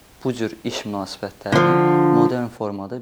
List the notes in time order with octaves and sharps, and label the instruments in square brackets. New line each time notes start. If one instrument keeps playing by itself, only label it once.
[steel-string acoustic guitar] D3 F3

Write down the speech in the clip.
bu cür iş münasibətlərinin modern formada